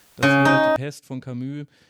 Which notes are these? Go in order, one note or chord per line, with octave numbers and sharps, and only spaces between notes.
C#3
D#4